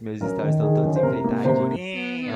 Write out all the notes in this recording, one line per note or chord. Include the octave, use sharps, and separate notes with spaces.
F#2 A#4
D#3
D#3 G#4
F#2
C5
C3 A#4
A#3
C3 C5